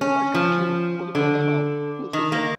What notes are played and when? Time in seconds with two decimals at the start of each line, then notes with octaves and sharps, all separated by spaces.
0.01 C#4
0.35 F3
1.15 D3
2.13 D#3
2.32 A#3